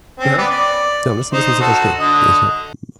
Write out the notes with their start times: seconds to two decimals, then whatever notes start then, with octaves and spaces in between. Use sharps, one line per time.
0.19 C4 C#4
0.38 B3 D5
0.50 D5
1.33 D#4 C5
1.60 F#4 A4
1.99 D3 D#5